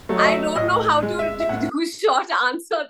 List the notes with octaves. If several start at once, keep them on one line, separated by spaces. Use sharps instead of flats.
F#3 A3
D#5
E5
A2 D#5
G#3
E5
E5
A2 F#5